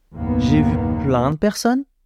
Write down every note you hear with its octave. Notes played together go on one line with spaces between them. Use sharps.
F#1 D#2 A2 D#3 A#3 B3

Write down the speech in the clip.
j'ai vu plein de personnes